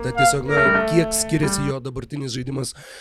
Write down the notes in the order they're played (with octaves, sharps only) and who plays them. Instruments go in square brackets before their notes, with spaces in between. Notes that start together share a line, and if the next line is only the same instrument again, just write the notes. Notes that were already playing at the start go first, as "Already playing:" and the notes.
Already playing: [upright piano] A#3
[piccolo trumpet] F5
[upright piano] A#3 [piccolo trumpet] A#4
[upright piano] A3
G3
A3
G3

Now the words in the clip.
Tai tiesiog, na, kiek skiriasi jo dabartinis žaidimas